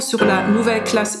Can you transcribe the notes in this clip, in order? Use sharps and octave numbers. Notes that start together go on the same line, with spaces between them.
G#1 F#3 C5 F#6 G7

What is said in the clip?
sur la nouvelle classe